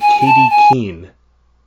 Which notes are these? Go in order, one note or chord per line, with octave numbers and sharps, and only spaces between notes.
G#5
G#5
A5
G#5